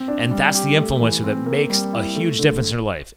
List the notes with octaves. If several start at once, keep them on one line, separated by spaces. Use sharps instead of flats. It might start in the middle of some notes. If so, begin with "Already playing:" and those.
Already playing: C4
D4
G3
G4
A3
E3
C4
A#3
G3
E4
A3
D3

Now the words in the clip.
And that's the influencer that makes a huge difference in their life.